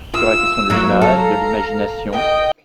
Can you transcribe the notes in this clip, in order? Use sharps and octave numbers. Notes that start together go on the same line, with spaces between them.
F4 E6
F#3 A#3
A4 F5 A#5
D#5 G5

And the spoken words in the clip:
sur la question de l'image, de l'imagination,